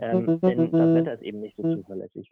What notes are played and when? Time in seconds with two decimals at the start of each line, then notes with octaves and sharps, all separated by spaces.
0.12 F#3
0.27 E3
0.43 F#3
0.57 E3
0.73 E3
1.63 E3